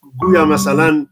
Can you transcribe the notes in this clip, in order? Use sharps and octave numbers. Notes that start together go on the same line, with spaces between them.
G3 C#6
G3
C#3